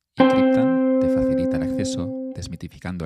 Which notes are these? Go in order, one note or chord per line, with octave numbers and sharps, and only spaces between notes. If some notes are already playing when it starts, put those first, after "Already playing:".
C4 C5 G5